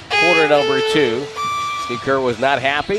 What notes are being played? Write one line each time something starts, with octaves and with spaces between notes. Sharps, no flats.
G#4
A4
D6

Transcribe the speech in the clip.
quarter number two. Steve Kerr was not happy.